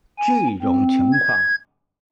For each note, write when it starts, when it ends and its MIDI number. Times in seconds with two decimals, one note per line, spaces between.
0.18 0.47 80
0.62 1.12 60
1.13 1.55 92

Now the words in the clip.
这种情况